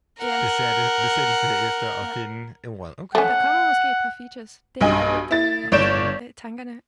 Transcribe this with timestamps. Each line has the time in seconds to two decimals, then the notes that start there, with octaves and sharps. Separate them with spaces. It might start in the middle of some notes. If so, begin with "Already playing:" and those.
0.19 A#4 F#5
3.15 A3 C#4 F#5
4.81 B1 G2 D#5 G#5
5.31 E4 A6
5.72 G1 C#5 D5 G6 D7 E7